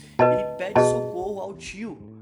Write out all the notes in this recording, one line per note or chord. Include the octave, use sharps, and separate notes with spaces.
B2 B4 D#5 A5
B2 G#4 D#5 A5